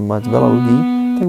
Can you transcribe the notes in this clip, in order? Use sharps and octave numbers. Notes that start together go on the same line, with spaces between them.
B3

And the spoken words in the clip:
mať veľa ľudí, tak